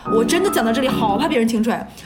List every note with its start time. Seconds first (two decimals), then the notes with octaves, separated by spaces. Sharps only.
0.05 B2 F#3 A3 D4 D#6
0.47 E6
0.86 F#2 D3 F#3 A3 C#4 D#6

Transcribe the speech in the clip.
我真的讲到这里，好怕别人听出来。